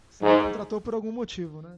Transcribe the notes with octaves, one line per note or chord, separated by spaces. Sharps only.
G#2